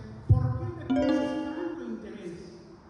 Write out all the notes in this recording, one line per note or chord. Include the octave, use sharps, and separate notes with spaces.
C4
D5
C5
D#4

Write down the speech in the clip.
¿por qué le puso tanto interés